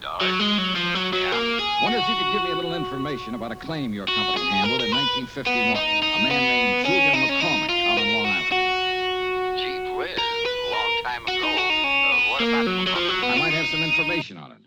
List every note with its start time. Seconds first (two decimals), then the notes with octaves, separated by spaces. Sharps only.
0.21 F#3
0.39 G#3
0.58 F#3
0.76 F3
0.95 F#3
1.13 F#3
1.32 A#3
1.59 G#4
1.87 F#4
4.08 F#4
4.37 G#4
4.64 A#4
4.80 A#4
4.92 B4
5.47 B3
5.75 D#4
6.02 D#4
6.30 B3
6.85 C#4
7.13 D#4
7.29 C#4
7.40 D#4
7.69 F4
7.97 A#4
8.24 F#4
8.52 F#4
10.18 A#4
10.45 B4
10.73 A#4
11.28 F#4
11.43 D#4
11.57 F#4
11.70 D#4
11.84 C#4
12.12 B3
12.40 A#3
12.67 F#3
12.87 F#3
12.95 F3
13.08 F#3
13.22 B3
13.36 F4
13.50 D#4